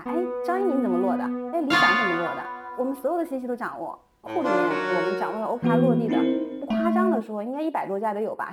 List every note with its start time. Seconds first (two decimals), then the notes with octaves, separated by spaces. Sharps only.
0.06 B3
1.70 B3 F4 C#5 F5
4.27 A2
4.44 D#3 D4 F4
4.70 F#3 A#4
5.62 E3 A#3 B3 F#4 B4
6.09 C4 D#4 E4 A#4 C5
6.70 A3